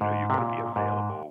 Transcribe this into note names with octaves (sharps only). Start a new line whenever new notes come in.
G#2
C3
A#2
G#2